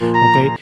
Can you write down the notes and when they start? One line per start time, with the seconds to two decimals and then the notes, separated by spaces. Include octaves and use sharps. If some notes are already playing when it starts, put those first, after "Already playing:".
Already playing: A#2 F3 A#3 F4
0.15 A#5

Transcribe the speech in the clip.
ok?